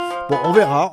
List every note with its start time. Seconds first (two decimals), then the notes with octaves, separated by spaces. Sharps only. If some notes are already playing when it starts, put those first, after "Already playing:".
Already playing: F4
0.10 F3
0.32 B3 G#4
0.44 A4
0.54 G#3 G#4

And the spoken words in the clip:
Bon, on verra.